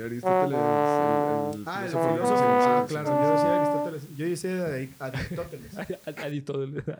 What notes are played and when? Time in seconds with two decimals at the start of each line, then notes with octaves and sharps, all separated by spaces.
0.24 F#3
0.52 D3
1.93 E3
2.21 B3
3.06 D4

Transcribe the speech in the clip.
Aristóteles, el, el Ah, el filósofo. Sí, sí, ah, sí, claro. sí, yo sí. decía Aristóteles. Yo decía de Aristóteles. Aristóteles.